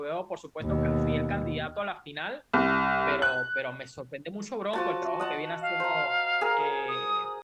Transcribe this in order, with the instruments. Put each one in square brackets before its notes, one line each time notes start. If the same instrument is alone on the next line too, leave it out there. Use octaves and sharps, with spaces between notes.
[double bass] D#2 B2
[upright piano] C2
F#6
[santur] F3 F#4 A5
D#5 F#5 A5
[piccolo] F5
[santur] C5 A#5
G#4 A#4
[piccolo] D#6